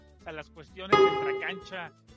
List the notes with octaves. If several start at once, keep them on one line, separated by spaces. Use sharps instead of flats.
G#4